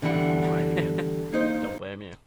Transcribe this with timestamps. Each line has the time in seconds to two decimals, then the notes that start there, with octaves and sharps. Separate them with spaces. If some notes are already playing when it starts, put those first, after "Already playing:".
0.02 D3 E3 G3 B3 F#5
1.32 A#3 D#4 C5